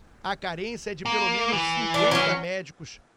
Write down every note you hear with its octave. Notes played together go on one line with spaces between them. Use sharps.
A#3
E3
D4
F#3 C#4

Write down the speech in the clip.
A carência é de pelo menos 50 médicos.